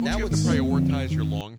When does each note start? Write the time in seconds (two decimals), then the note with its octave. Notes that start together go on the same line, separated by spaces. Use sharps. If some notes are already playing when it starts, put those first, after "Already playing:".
Already playing: A#3
0.10 G#1
0.31 G#2 D#3
0.45 A#3
0.50 F2 C4
0.71 D3 F3
0.90 F2
1.11 D#3